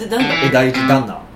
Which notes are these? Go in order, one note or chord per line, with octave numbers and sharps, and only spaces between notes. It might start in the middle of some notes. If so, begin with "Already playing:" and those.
D3
E3
C3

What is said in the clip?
なんだ？え第一旦那